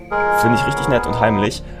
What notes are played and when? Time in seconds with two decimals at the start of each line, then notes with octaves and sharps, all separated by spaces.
0.11 G#3 G#4 A#4
0.43 C#4
0.75 B3
1.07 D#4